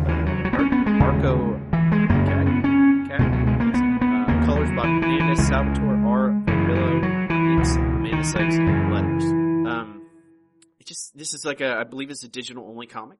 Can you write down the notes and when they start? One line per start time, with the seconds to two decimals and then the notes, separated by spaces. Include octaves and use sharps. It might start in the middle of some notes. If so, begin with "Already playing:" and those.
Already playing: D#2 C#3
0.08 E3
0.26 F#3
0.45 F#3
0.53 B3
0.59 C#4
0.72 B3
0.86 G#3
1.00 D#2 C#3
1.73 E3
1.92 G#3
2.10 F#2 C#3 A#3
2.28 C#4
2.46 B3
2.64 C#4
3.19 C#2 B2 G#3
3.33 F#3
3.47 G#3
3.60 A#3
3.74 B3
4.01 B3
4.28 D#2 C#3 A#3
4.56 F#3
4.83 E3
5.02 E3
5.20 E3
5.38 C#2 C#3 G#3
6.47 F#2 C#3 E3
6.75 E3
7.03 F#3
7.30 E3
7.57 C#2 B2
8.12 D#3
8.36 F#3
8.39 E3
8.67 F#2 C#3